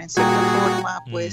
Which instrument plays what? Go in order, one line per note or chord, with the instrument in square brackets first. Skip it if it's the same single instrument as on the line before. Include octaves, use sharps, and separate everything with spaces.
[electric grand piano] A#2 G3 [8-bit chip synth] F#4 [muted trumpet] G#4 [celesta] G5 A#5 G#6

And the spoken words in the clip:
en cierta forma, puede mm.